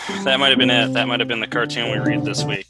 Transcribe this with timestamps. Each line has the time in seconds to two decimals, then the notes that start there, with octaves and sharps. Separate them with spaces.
0.09 G3
0.56 C3 C4
1.52 D3 D4
1.85 C3 C4
1.95 D3 D4
2.06 D3 D4
2.16 D3 D4
2.38 D3 D4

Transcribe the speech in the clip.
that might have been it. That might have been the cartoon we read this week.